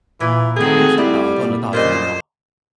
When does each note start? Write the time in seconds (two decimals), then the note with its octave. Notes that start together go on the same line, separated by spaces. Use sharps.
0.20 A#2 E3
0.56 D3 D#3 A3 C4 F#4 G#4
0.98 G3 E4
1.39 A#2
1.73 F#2 A#2 G3 F4 C5 D#5